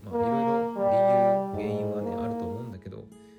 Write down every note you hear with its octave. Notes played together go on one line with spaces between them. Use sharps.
A#3
G3
G#2
A#3